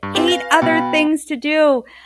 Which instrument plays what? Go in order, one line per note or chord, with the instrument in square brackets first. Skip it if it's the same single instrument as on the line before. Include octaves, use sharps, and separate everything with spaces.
[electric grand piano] G2 [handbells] C#6
[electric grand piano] C4 F4 G4 [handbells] B4 G#5
[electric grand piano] F5 A#6
[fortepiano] B2 [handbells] G5 B5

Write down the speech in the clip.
eight other things to do.